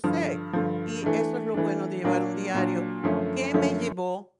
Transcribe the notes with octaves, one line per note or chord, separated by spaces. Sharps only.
G2 D3 F3
G2 D3 F3
E3 A3 D4
E3 A3 D4
A#2 F#3 A#3 D4
A#2 F#3 A#3 D4
F#2 D3 F3 A3 C#4
F#2 D3 F3 A3 C#4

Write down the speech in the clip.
sé. Y eso es lo bueno de llevar un diario. ¿Qué me llevó